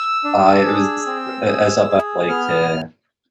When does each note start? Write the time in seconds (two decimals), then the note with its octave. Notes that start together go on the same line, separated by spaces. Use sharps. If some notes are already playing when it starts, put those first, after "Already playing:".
Already playing: E6
0.24 D4
0.66 G#4
1.07 C4
1.47 G#4
1.89 G#4
2.29 B3 F6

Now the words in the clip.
Aye, it was. It is a bit like. Uh,